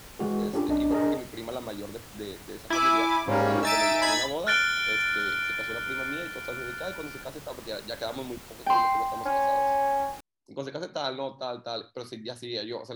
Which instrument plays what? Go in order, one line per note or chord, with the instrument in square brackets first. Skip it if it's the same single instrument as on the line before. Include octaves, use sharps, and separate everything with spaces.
[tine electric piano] E3 G#3 F#4 G#4
C#4 D4 F4 G4 A4
B1 C#4 D4 D#5
D4 G#4 A#4 D#5
[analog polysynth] E4 D6 [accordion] G#5
[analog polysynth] G#2 [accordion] G3 A#3 C#4
[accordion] D#4 E5 G#5 [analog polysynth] E6 A6 D7
[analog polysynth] B5 G#6 A6
[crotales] F6 F#6 A6 D7 G7
[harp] G5 C6
[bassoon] C#4